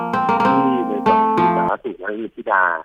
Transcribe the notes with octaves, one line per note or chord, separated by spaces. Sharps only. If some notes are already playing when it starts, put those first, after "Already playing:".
Already playing: F3 A#3
C4
A#3
A#3 C4
A3
F3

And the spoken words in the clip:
ที่ในส่วนของที่สาธารณสุขและพิดา